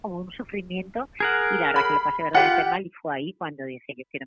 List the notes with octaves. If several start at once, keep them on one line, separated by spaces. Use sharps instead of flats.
G#4 A#4 F#5
B5
F4 G4 F#5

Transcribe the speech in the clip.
Como un sufrimiento y la verdad que lo pasé verdaderamente mal y fue ahí cuando dije yo quiero